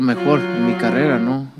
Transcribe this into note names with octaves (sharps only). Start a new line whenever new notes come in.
F#3 F4